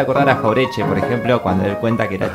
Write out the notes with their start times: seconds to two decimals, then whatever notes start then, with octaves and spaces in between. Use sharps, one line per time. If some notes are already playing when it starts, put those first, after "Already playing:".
0.15 G#2 D#3 G#3 C#4 C#6
0.31 D#6
0.48 C#6
0.65 A#5
0.81 G#2 D#3 G#3 C#4 F5
1.02 C#5
1.25 F5
1.47 A#2 G#3 D#4 G#5
1.69 D#5
1.91 C#6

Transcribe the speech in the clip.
acordar a Jaureche, por ejemplo, cuando él cuenta que era